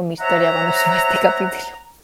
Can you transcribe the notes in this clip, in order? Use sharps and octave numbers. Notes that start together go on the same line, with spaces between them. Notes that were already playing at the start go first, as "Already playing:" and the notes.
C5 C#5 E5 F#5 A#5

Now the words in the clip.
en mi historia cuando suba este capítulo